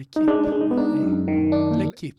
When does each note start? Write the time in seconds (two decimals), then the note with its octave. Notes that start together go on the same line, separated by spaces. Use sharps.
0.16 D#4
0.28 G#3 D4
0.44 D4
0.52 G#3
0.61 D#4
0.71 B3
0.77 D4 D#4
1.03 F#2
1.28 D#3
1.52 D4
1.71 A#3